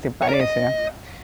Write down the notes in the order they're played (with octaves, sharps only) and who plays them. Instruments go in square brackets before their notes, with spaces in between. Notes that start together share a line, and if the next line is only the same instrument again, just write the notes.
[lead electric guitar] C#5
A#4
D5
D#5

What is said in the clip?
te parece.